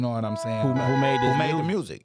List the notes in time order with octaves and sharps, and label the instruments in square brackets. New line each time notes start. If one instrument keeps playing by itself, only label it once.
[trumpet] E4
[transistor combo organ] B4 [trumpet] G#5